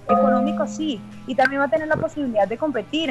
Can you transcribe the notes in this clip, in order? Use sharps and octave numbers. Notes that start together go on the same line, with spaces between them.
G#3 C5 F5 D#6